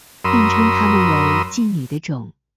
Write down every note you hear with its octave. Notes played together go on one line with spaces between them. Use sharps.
F#2 A#4 B5 C6 D#6 E6